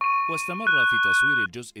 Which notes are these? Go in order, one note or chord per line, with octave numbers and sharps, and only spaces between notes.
C#6 D#7
F#6